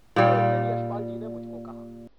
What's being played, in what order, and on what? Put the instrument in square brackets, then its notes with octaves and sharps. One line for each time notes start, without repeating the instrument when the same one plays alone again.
[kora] A#2 G3